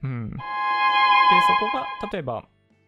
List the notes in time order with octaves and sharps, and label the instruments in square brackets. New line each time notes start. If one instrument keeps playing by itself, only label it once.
[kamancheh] G#5 C6